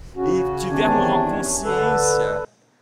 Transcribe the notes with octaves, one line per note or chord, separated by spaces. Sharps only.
C#3 C#4 F#4
E2 C3 D#3 C#4 D4 G#5
C#4
D3 A4 B4